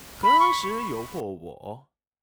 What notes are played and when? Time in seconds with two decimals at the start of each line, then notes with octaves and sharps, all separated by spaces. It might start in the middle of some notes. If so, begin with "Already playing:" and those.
0.23 B5
0.40 C#6